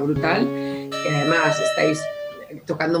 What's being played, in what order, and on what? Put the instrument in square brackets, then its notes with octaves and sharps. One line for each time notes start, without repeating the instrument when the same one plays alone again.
[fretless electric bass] C#3 [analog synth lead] C#4
[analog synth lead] D5 [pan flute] D#5 [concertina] E6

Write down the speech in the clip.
brutal, que además estáis tocando